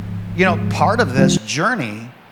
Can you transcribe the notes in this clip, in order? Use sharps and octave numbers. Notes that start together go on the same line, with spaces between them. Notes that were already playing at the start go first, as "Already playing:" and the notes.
Already playing: G#2 F3 G#3
G#2 F3 G#3
D#3 G3 C4 F4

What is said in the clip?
You know, part of this journey